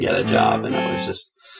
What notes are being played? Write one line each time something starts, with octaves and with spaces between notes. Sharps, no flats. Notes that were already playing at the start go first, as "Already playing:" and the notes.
A2 D3 E3
F#3 C4 A4 G#5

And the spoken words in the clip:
get a job. And it was just,